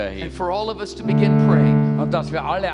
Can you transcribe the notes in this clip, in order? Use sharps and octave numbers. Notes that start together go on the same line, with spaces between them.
D3 A3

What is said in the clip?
and erheben for all of us to begin praying. und dass wir alle